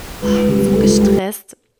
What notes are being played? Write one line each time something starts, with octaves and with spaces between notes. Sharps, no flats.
C#2 B4
C#3 G3 B4
C#2 A4
G3 G4